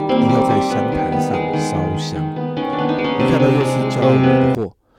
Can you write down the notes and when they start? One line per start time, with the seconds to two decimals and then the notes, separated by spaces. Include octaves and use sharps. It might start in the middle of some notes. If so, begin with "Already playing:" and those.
Already playing: D#3 G3
0.09 A#3 C4
0.29 G3
0.50 G3
0.70 B3
0.92 D#3
1.12 B3
1.34 G#3
1.53 D#3
1.75 D#3
1.94 D#3
2.16 D#3
2.36 B3
2.57 D#3 C#4
2.73 D4
2.79 B3
2.89 D#4
2.98 G#3
3.04 C#4
3.20 C3 D4
3.40 C3
3.61 G#3
3.81 G#3
4.02 C3
4.23 B3